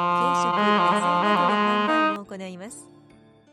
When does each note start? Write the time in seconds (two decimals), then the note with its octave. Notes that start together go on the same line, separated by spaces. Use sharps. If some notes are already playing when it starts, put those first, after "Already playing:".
Already playing: F3
0.52 F3
0.57 G#3
0.78 F3
0.92 G#3
1.01 F3
1.23 G#3
1.36 F3
1.49 G#3
1.88 D#4